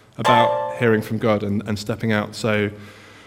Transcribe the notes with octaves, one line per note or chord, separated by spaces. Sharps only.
A#3 C5 D5 A5